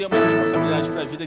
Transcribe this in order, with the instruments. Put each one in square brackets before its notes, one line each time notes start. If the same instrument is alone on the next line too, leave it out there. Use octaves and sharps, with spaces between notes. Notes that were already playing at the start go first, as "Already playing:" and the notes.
[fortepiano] A1 A2 E3 B3 E4 [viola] A4
[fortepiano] A2 E3 B3 E4